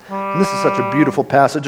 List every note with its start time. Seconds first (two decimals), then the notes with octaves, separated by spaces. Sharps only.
0.10 G3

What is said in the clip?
And this is such a beautiful passage.